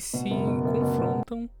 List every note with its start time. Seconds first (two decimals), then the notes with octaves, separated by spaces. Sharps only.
0.14 B2
0.31 F#1
0.48 B2
0.65 F#1
0.82 B2
0.99 B2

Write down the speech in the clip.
se confrontam